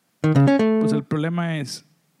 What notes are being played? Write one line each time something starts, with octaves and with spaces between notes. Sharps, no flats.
D#3
C#3
C#4
A3